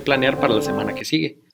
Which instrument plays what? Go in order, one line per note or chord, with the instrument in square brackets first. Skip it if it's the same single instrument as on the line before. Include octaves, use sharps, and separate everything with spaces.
[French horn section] D3 [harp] C4
[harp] C4
C4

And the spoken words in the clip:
planear para la semana que sigue.